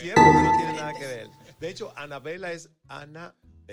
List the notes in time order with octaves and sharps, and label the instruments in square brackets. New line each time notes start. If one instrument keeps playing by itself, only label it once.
[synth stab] E2 D#3 A5 B6